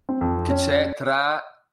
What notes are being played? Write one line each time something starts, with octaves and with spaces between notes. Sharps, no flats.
C4
F2
C#4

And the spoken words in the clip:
che c'è tra